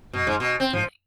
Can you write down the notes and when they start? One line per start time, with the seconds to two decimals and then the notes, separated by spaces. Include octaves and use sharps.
0.13 B2
0.27 G#2
0.40 B2
0.60 C4
0.73 F3